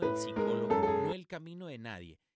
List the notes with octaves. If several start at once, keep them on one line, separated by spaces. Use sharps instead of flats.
A2 B4
G#3 A#4
F#2 A4
A4
G#4